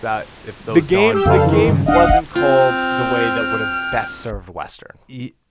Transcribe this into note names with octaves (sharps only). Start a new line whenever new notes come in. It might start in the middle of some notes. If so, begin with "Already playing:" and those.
G4 E6 G6
F2 C#3 A4 F5
D#3 E3
G2 C#3
D#1 D4 D#5 F5 F#5
C4 F4 G5 F6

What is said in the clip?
that if those the game the game wasn't called the way that would have best served Western, E-